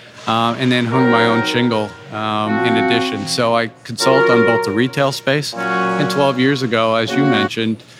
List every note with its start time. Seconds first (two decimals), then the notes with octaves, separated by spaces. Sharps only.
0.92 F#3 C4 D#4 A#4
2.45 F3 C4 F#4
4.00 F#3 C#4 F4 A#4
5.53 A#2 F#3 C#4 F#4
7.07 C#3 F3 A#3 C#4 F#4